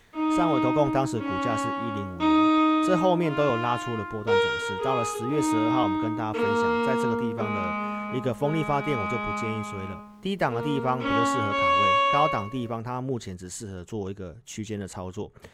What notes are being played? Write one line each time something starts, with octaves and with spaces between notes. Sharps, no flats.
D#4
C#4
D#4
F4
A#4
G#4
D#4
A#3
G#3
G#3
A#3
C#4
C#5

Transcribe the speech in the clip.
上纬投控当时股价是一零五元，这后面都有拉出了波段涨势。到了十月十二号，我们跟大家分享，在这个地方的一个风力发电，我就不建议追了。低档的地方比较适合卡位，高档地方它目前只适合做一个区间的操作。